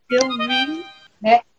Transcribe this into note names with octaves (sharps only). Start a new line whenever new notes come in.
F6
C6
D#6
D#5
G5